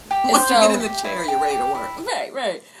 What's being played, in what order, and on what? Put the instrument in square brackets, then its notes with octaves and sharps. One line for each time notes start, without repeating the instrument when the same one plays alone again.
[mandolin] G4
C5
E4
G4
E4
G4
G4
E4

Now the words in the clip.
Once so, you get in the chair, you're ready to work. right, right.